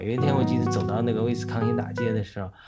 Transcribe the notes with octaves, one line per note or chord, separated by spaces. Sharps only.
G#2 D#3 F#3 B3 F#4
D#4
F#4
G#4
B4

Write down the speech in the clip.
有一天我记得走到那个威斯康星大街的时候，